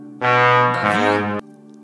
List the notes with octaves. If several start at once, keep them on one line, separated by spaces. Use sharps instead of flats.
B2
G#2